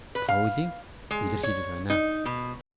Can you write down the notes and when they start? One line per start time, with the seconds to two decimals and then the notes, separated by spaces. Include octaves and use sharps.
0.15 B4
0.28 F5
1.11 G#3
1.43 C#5
1.90 D#4
2.25 B2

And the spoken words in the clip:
Паулийн илэрхийлэл байна.